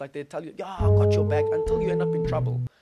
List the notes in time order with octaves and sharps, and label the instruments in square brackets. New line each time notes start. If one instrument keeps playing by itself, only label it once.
[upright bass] G2 [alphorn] G#3
[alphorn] A4
[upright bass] E3 [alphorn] A4
[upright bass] B2